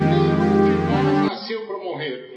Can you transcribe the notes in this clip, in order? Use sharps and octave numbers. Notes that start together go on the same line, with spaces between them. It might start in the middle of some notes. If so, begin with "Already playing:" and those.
Already playing: F2 D#3 G#3 G4
G4
D3 G3 D4